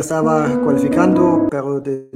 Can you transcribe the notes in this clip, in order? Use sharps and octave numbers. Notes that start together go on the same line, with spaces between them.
A#3
B3
C#4
D#4
E4
D#4